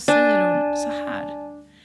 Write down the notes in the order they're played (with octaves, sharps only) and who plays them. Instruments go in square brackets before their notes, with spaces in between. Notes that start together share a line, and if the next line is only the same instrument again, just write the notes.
[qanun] D4 [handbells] D5 G#5 A5